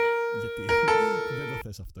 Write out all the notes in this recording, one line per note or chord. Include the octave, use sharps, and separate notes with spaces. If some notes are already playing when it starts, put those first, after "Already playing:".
Already playing: A#4
A#4
A4